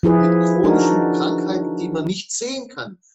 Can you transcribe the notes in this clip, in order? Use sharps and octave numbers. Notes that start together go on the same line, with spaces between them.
F3 E4 G#4 B4
D4 D#4 F#4 A#4